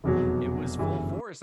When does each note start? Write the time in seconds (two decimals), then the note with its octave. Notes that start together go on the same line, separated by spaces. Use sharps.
0.04 F1 E2 B2 F#3
0.78 G1 F#2 C#3 E3 G3